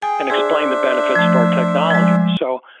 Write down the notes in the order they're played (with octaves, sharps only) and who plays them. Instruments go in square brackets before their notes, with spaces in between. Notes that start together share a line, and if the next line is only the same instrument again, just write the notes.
[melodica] G#4 G5 [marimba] G#5
[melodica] D4 C5 E5 [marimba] G#4
[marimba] F3 A3
F3 G#3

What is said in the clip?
and explain the benefits of our technology. So